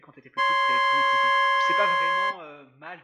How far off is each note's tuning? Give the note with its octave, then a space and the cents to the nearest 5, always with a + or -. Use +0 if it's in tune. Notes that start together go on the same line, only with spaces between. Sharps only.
C#5 +0 C6 +0